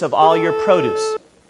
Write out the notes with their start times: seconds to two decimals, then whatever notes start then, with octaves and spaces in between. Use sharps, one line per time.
0.21 G#4
0.29 A4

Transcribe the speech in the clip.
of all your produce.